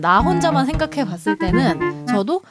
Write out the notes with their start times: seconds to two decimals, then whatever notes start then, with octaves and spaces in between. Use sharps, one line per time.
0.20 F3 C#4
0.30 E3
0.40 D#3
0.51 E3
0.74 D#3
1.27 D#4
1.40 E4
1.48 F3
1.53 F4
1.58 E3
1.67 D#3 E4
1.80 D3 F4
2.07 B3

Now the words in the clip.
나 혼자만 생각해 봤을 때는 저도